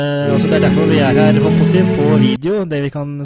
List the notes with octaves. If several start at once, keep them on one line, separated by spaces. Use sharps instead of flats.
A2 F#3 A3 G#4
F#2 D3 F#3 A3 G#4
A2 F#3 A3 C#4
B2 G#3 G#4
F#2 E3 G#3 A4
A2 F#3 A3
B2 G#3 A4